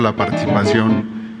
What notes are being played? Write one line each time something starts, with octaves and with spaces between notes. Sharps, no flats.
F4 A4 F5
E3 D4 D#4 F#4
B2 E3 G#3 D4 D#4 A4
A3 A#3 C#4 E4 G#4
A5
C3 C4 C#4 F4 G4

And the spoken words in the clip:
la participación